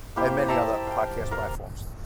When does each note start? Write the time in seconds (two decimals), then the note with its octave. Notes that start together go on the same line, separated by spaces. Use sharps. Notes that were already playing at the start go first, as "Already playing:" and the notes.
0.16 A#3 E4 G4 C5
0.48 E5 G5 A5 A#5
0.87 F5 G5
1.31 A#4 F5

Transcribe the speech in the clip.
and many other podcast platforms.